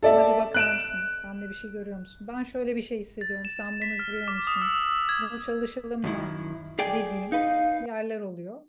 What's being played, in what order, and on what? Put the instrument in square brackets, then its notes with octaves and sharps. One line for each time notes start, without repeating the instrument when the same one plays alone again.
[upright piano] A4 D5 E5
F#6 D7 E7
[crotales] A6
E7
B6
F6
D6
D#6
E6
G#6
[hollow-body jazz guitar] F#2 D#3 E4
G#4 D5 G5
[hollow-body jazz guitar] D#4 B4 [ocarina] F5